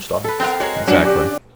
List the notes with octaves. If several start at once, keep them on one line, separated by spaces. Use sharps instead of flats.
A4 B4
B3 C4 A#4 F5 G5
G#3 F#4 A#4 C#5
D#5
D3 F#3 C#4 D4 F#4 D5
G4 D5